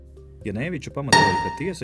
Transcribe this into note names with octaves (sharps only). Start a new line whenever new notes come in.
A#5